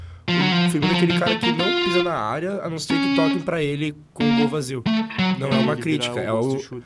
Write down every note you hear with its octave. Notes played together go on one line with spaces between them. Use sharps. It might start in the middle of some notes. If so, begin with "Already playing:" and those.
F3
F#3
F3
F#3
F3
F3
A3
A#3
F4
C#4
A#3
A3
F#3
A3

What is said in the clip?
O Firmino é aquele cara que não pisa na área, a não ser que toquem pra ele com um gol vazio. Não é, É, uma crítica, é o,